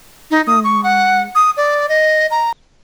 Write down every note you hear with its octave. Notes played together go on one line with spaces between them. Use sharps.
D#4
D#6
C#6
F#5
D#6
D5
D#5
A#5